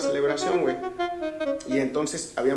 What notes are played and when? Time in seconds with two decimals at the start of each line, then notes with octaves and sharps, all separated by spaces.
0.02 C#4
0.27 D#4
0.40 F#4
0.50 F4
0.67 F4
0.82 F#4
0.99 F4
1.22 D#4
1.40 D#4
1.45 C#4
1.70 D#4